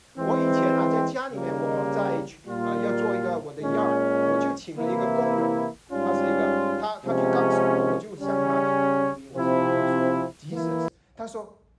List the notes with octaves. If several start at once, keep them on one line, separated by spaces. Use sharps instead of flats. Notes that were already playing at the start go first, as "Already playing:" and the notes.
E3 G#3 C4
C#3 G3 A#3
A#2 G3 A#3 F4
A#2 G#3 C#4
C3 E3 A#3 E4
G#2 G3 C#4 F4
C3 F3 G#3 C#4
C#3 G3 C#4
C3 F3 C4 E4
E3 A#3 E4